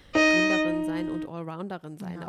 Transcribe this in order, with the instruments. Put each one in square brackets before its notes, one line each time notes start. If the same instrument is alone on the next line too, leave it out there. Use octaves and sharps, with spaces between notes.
[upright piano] D#4 [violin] D#5